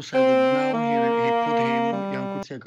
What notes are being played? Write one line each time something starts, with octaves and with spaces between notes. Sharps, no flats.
C4
A#3
G3